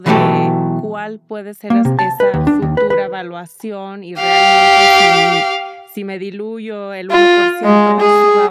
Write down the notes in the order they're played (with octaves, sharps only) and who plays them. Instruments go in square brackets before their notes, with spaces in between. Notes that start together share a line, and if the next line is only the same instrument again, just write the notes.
[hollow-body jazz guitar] B2 E3 F#3 A3 G4 A4
A#3
C3
A5
B4
D#2
D4
D#2
B4
B4
[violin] G4 F5
[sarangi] F4
G#3
G#4